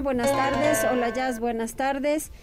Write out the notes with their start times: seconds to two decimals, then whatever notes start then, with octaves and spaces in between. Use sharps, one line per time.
0.23 C#4
0.34 F4
0.44 C4
0.54 A#3
0.64 A3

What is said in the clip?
Buenas tardes. Hola Jazz, buenas tardes.